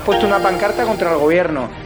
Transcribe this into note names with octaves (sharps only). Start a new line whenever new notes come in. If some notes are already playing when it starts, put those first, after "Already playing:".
F4 A#4 F5 G5 G#5